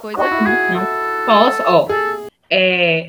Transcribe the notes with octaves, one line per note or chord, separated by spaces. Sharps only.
D#4 F#4
E4
F#4 G#4
A4
G#4 A4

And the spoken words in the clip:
coisa? Automoção. Posso, ó. É,